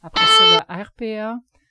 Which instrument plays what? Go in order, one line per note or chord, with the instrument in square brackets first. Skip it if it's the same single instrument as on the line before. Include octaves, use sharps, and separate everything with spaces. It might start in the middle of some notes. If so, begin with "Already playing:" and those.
[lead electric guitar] A4